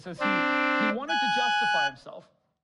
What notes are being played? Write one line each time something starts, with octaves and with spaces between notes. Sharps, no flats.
C4 D4
G#5 F#6